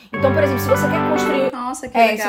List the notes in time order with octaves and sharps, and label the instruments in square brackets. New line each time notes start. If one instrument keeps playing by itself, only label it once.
[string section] G2 D3 G3 [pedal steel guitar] C#5
[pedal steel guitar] D5
A4
[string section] D3 G3 B3 [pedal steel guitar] B4
[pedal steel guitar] A4
F#4
A4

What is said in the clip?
Então, por exemplo, se você quer construir Nossa, que é, legal.